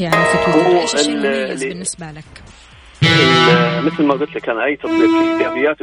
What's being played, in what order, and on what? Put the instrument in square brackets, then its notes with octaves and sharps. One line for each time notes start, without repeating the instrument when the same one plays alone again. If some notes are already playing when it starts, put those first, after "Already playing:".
[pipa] G#3 [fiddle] A#4 E5
[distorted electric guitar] E3
[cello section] E4